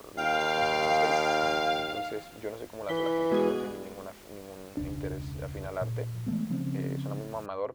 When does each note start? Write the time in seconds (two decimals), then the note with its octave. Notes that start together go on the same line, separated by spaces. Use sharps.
0.17 D#2 F5 G5
2.89 E3 B6 G7
3.32 B2 G#3 G#4
4.77 E1 C#2 D4
5.81 A#2
6.26 E3 G#3 A3 B3
6.50 C#3 F3 C4 C#4